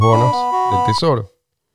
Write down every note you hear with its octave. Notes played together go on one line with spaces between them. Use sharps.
C#6
D4 B5
B3
F#4
B3